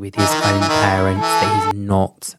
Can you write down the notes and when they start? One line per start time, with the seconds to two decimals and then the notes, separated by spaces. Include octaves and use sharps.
0.18 E3 D#4
0.29 D#3
0.41 E3
0.61 E3
0.68 D#3 E4
1.19 E3 A4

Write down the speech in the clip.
with his own parents that he's not